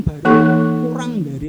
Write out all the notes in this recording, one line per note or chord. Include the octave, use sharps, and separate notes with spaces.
E3 A#3 D#4 A4 C#6